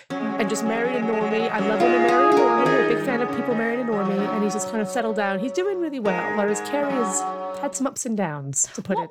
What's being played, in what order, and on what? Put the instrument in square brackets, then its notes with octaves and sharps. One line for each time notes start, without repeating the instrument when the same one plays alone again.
[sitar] F#3 [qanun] C#4
[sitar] G#3
F#3
G#3
F#3
G#3
F#3
G#3
F#3
G#3
F#3
G#3
F#3
G#3
F#3
G#3
F#2 F#3
F#3
[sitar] G#2 G#3 [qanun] F4
[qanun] G#4
G#4
A#4
[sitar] C#4
[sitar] D#3 D#4 [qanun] G#4
[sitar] C#4
B3
C#3 C#4
D#3 D#4
F#3
F3
F#2 F#3
[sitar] G#2 G#3 [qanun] A#4
[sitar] G#2 G#3
G#3
F#2 F#3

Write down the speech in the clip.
Hmm. and just married a normie. I love when they marry a normie. a big hmm. fan of people marrying a normie, and he's just kind of settled down. He's doing really well. Whereas Kerry hmm. has had some ups and downs, to put What, it.